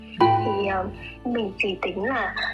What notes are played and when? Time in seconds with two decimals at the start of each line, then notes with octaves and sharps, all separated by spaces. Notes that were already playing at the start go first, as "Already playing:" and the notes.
0.21 F4 G5 B5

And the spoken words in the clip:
ừ. thì uh, mình chỉ tính là